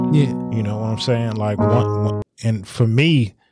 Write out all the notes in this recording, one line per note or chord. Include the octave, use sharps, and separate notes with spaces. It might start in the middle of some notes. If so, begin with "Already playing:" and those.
Already playing: B2 F#3
G#2 G#3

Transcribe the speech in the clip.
Yeah. You know what I'm saying? Like one, one and for me,